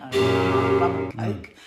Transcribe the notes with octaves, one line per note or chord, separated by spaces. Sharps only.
F#2 A#2 G4